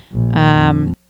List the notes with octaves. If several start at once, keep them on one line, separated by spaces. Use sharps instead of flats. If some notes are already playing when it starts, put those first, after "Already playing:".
A#1
F2